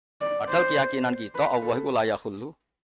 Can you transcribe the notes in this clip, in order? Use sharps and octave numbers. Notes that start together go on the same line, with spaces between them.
D5
C5
B4
A4